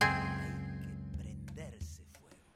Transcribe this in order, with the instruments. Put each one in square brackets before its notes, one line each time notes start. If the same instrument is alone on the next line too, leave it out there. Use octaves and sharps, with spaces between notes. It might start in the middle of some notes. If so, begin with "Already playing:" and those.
[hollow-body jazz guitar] C#2 F#2 [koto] C4 G#4 G#5